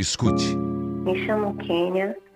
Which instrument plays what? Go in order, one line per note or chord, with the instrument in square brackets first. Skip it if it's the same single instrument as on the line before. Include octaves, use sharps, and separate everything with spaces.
[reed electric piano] F2 B2 G#3 C#4 F4 D6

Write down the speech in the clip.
Escute. Me chamo Kênia,